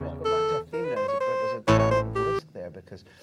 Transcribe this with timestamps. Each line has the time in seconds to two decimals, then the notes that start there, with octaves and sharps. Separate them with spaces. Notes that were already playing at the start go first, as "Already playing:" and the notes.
Already playing: E2 C#3
0.25 A4
0.73 A#4
0.85 B4
0.97 C5
1.08 C#5
1.21 C5
1.68 A1 A2 E3 C#5
1.79 C#5
1.91 C5
2.16 G4